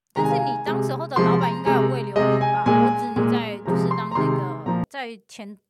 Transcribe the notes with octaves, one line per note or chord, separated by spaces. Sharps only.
C3 D#3 G#3 A#5
G#5
F5
G#5
C3 G#3
C3 F3 G#3 C6
A#5
C3 G#3 A#5
C3 G#3 D#5
G#5
A#2 G#3 G#5
A#2 G#3
C3 F3 G#3 A#5
C6
A#5
C3 D#3 G#3 C6
A#2 F3 A#5